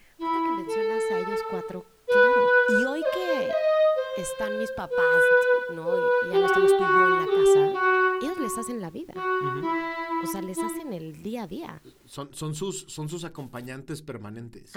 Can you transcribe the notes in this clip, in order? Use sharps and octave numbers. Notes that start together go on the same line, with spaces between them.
E4
A4
B4
D#5
C5
E5
D#5
C5
B4
C5
B4
G4
F#4
G4
F#4
A4
G4
F#4
F#4
F#4
E4
E4